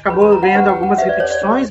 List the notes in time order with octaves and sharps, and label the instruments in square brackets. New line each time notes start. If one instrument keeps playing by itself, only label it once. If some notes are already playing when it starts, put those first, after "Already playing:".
[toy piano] C#4 G4 B4 B5
B5
A#5
F#5
C#4 G4 B4 F#5
G5
F#5
C#4 G4 B4 E5
D5
C#5
D5
C#4 G4 C#5